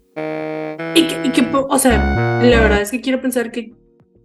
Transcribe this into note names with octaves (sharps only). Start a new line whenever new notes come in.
D#3
E3
C#2 F#5
A#2
C2 D4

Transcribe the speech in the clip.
Y que, y que, o sea, la verdad es que quiero pensar que,